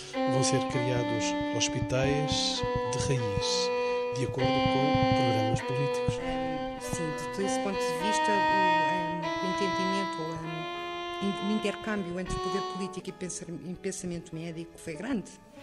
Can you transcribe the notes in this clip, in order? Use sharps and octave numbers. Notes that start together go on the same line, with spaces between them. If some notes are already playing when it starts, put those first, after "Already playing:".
C4
D4
C4
B3
B3
C4
B3
C4
B3
C4
B3
D#4
E4
F4
F#4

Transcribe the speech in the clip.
vão ser criados hospitais de raiz de acordo com programas políticos. Um, sim, desse ponto de vista, o, um, entendimento ou um, o intercâmbio entre poder político e pensamento médico foi grande,